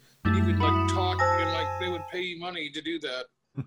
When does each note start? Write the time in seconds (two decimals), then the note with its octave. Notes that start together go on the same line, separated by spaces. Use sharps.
0.25 F#2 G3 A3 E4
0.60 E4 F#4 B5 D#6
1.19 C5 G#5 A5 E6 A#6